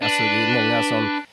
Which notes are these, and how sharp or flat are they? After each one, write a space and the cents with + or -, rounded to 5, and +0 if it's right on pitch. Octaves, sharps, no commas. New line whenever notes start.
D4 +0 B4 +0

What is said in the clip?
alltså det är många som